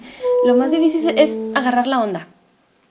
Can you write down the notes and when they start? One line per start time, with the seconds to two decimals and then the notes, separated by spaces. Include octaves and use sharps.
0.22 B4
0.61 D#4
1.01 A3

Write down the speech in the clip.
lo más difícil es agarrar la onda.